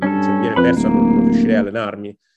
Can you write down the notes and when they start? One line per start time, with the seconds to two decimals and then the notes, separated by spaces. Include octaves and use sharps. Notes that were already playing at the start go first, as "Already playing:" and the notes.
0.02 G2 C#4 A4
0.56 F2 B4 B5
0.77 D1 A#3